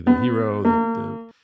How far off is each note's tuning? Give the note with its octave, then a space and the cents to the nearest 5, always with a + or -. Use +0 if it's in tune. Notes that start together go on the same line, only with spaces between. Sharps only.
B3 +30
A#3 -35